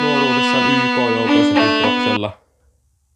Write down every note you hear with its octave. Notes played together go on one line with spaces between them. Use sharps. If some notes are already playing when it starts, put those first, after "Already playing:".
Already playing: B3
D4
A3
B3